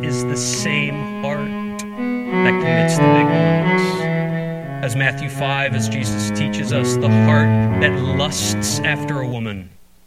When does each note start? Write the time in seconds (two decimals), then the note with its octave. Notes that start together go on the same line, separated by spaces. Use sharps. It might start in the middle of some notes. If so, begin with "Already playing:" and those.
Already playing: B2
0.59 G#3
0.94 G#3
1.95 B3
2.28 F#3
2.62 E3
2.97 D3
3.30 E3
3.65 F#3
3.98 E3
4.32 E3
4.65 C#3
5.34 C#3
5.68 A2
6.02 G#2
6.70 B2
7.04 A2
7.71 F#2
8.05 F#2
8.38 G#2
8.73 D3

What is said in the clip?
is the same heart that commits the big ones. As Matthew 5, as Jesus teaches us, the heart that lusts after a woman